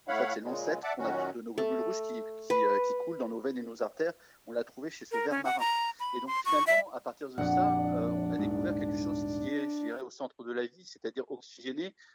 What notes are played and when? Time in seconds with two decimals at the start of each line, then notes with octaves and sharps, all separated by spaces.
0.08 A2 E4 C#5 F5 F#5 B5
0.43 A#2 C#3 G#3
0.83 D5 E5 F#5 A5 D6
0.99 F#2 A#2 D#3 C#4 F#4
1.58 A3
2.50 B4
5.12 A#4
5.31 C#4
5.45 F#5
5.60 A#5
6.00 B5
6.27 C6
6.45 C#6
6.67 E5
7.38 A#1 F2 D4 F#5
8.39 D#1 G#2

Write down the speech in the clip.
En fait, c'est l'ancêtre qu'on a de nos globules rouges qui, qui, euh, qui coulent dans nos veines et nos artères. On l'a trouvé chez ce ver marin. Et donc finalement, à partir de ça, euh, on a découvert quelque chose qui est, je dirais, au centre de la vie, c'est-à-dire oxygéné,